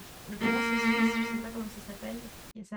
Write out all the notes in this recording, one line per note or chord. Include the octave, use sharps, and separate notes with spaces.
A#3